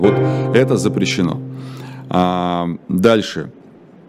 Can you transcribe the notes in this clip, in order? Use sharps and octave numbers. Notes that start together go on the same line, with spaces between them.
C3 D#3 F4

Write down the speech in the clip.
Вот это запрещено. Дальше